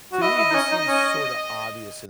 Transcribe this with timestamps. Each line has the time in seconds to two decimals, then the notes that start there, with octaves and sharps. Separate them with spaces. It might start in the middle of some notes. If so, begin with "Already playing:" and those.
0.13 F#4
0.22 E4 D#5
0.38 E4
0.50 D#4
0.55 C#4
0.71 D#4
0.88 C#4